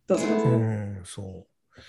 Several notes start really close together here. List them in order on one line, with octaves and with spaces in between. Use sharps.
E4 G#3 B3 A3